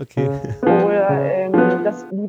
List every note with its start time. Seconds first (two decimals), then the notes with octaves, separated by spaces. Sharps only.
0.17 C#3
0.63 F3 B3
1.09 C#3
1.54 F3 B3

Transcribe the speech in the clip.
Okay. Oder ähm, dass die